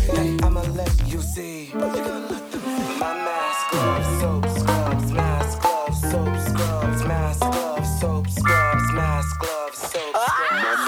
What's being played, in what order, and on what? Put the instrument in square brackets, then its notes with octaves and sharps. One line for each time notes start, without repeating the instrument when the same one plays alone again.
[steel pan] E4 C#5
[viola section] A3 D4
C4
E5 F#5 G#5
[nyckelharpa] C#5 A#5
[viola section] E3 F4 C#5 [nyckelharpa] C4 D5
[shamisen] A#3
D#4
C#3
G#4
A3
A5
[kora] C3 D#3
F4 A#4
A3 D#4 A#4
[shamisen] B3
[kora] G3
[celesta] D6 E6 F6 A6 C7 C#7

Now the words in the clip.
then I'ma let you see. What you gonna? My mask, gloves, soap, scrubs, mask, gloves, soap, scrubs, mask, gloves, soap, scrubs, mask, gloves, soap, ah! scrubs.